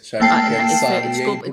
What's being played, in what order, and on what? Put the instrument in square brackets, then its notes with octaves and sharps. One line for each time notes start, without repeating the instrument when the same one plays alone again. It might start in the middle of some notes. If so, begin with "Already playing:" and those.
[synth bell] A3 A#3 G5 A5 C7